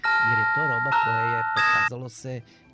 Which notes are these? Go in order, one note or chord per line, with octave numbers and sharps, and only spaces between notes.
A5 F6 A#6
A5 A#5 E6 F#6
D#6 G#6 A#6 E7